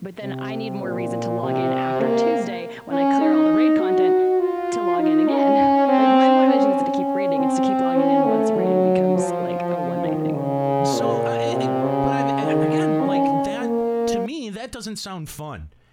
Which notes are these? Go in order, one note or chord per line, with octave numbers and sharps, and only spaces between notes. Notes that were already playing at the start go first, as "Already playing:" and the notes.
C3
A#2
C3
A#3
C#4
D#4
F#4
F4
D#4
C#4
C4
C#4
C#4
C4
C#4
A3
F#3
F3
D#3
C#3
A#2
C3
C#3
D#3
C#4
A#3